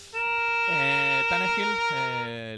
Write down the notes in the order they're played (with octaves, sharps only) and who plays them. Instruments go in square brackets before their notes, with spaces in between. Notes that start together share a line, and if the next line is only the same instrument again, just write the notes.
[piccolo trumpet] A#4 [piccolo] E7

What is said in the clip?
Eh, Tannehill eh,